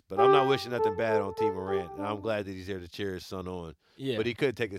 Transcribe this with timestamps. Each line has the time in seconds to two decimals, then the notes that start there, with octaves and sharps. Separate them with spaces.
0.18 G4
0.78 A4
1.08 A4
1.38 A4
1.67 G4
1.98 D4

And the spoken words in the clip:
But I'm not wishing nothing bad on Tee Morant, and I'm glad that he's there to cheer his son on. Yeah. But he could take a.